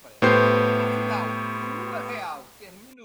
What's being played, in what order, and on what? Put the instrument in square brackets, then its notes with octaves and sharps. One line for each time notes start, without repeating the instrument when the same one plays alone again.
[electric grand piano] A2 B3 G4 C5 G6 C7